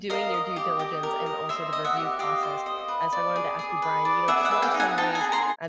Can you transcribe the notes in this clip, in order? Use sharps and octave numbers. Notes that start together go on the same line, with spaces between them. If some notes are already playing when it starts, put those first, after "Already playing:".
A#4 D#5 F5
D#5
G4
G4 D#5
A#4
D#5
C5 E5
D#5
E5 F#5
G4
G4 D#5 F5
C5
D#5
B4
D5
G#4
G#4
B4
D5
G#4 E5 F#5
E5 F#5
B4
F5 G5
D#4
F#5 G#5
D#4 G5 A5
G#5 A#5
G#4
A#5 C6